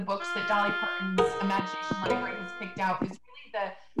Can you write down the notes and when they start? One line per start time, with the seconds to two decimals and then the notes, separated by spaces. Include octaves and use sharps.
0.21 F4
1.18 D#4 G#4 A#4 F#5
2.06 A2 B3 F4